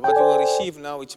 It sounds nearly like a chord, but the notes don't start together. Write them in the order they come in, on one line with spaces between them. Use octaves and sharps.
G5 A4 G#5 D5 C5